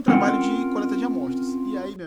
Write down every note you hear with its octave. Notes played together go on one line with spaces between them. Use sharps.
C4 C#4 F4 A#4 F#5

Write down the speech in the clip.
um trabalho de coleta de amostras. E aí, meu